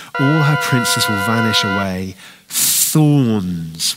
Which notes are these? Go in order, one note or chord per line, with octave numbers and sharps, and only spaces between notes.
B4 F5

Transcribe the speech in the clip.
All her princes will vanish away. Thorns